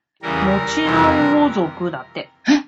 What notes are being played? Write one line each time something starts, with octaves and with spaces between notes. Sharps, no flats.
E2 C#3 E3 G3 A#4
F2 C3 E3 G3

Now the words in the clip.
持ちの魚族だって。